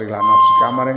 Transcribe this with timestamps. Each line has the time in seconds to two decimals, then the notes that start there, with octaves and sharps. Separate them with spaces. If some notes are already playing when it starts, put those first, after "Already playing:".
0.19 C6